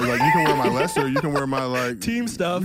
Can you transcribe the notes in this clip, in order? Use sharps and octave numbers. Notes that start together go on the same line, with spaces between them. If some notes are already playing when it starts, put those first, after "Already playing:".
A5